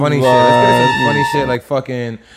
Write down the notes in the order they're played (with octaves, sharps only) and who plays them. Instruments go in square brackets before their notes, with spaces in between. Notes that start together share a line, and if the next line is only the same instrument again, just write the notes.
[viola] A5 A#5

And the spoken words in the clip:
funny shit. Let's get to some Let's funny shit on. like fucking